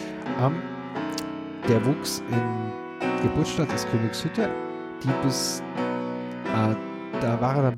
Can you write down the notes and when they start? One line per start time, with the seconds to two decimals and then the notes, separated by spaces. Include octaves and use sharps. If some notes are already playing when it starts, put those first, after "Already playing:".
Already playing: D#3 F#3 A3
0.26 E2 C3 F#3
0.95 F#2 D#3 A3
1.63 G2 E3 G3 C4
2.32 E3 B3 F#4 B4
3.00 B2 F#3 C4 D#4 F#4
3.69 A2 F#3 B3
4.38 E3 B3 F#4 A4
5.07 E2 C3 F#3 B3 E4
5.75 B2 F#3 B3 D#4
6.44 E3 G3 C4 E4
7.13 B2 F#3 A3